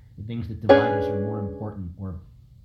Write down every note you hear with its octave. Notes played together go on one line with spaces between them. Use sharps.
C#4 D4 G#4 B4 C#5